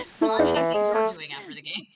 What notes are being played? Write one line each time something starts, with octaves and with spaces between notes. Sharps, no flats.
A3
E2
E3
G#3
A3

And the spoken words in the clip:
not anything you're doing after the game.